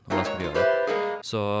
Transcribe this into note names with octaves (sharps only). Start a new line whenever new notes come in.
F#3 A3 A#3 C4 D#4 F4
G#3 C#5
A2 F4
E4 G4 B4 C5 D5 E5
G3 G#3 A#3 G#4